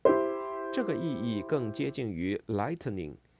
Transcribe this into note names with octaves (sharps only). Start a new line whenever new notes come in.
E4 G4 C5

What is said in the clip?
这个意义更接近于 “lightning”，